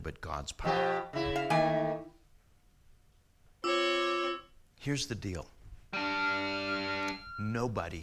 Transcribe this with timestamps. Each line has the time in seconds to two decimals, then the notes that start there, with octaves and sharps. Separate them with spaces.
0.64 B2 F3 G4
1.13 C#3 E4
1.36 F5
1.50 D#3 A3 A#3 G#5
3.64 C4 F4 C#5 D6 E6
5.93 G3 D4 F6